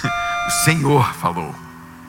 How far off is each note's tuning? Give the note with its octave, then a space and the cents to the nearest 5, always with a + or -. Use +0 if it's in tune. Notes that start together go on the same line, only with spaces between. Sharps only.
F5 +0 D6 +30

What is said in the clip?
O Senhor falou.